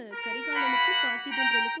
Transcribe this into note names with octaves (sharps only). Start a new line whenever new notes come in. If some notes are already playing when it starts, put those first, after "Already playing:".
A#4
A#3 F#5 B5
G5 A#5